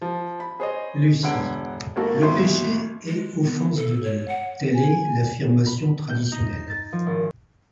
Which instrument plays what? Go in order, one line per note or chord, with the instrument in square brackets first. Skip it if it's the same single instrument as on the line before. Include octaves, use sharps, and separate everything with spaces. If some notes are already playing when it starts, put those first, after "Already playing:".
[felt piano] F3
B5
G#4 C5 C#5 D#5
E1 D3 B3 F#5 D7
G#1 A#3 F#4 A4
G#1 D#2 B2 E3 C6
[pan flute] G#3
B3
A4
C#5
F#5
[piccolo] G#5
[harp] B5
G6
D#4
A6
F3
G#1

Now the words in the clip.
Lucie. Le péché est offense de Dieu. Telle est l'affirmation traditionnelle.